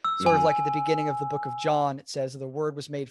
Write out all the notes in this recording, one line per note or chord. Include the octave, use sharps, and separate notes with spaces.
E6
G#5